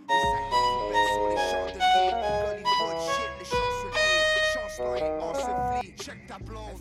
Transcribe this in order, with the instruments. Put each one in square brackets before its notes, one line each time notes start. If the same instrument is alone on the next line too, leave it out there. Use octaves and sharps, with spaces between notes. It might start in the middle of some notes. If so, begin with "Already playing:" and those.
[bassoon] C#3 [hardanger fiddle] A#5
[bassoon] B2 [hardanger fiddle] B5
[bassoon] G#2
[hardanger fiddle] A#5
[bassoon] G#2
[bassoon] F#2 [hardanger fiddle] G#5
[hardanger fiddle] F#5
[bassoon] F#3
A#3
[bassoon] G#3 [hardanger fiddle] G#5
[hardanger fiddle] B5
[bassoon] E3
[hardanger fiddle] C#5
B4
D#5
[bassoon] B2
D#3
E3
C#4
B3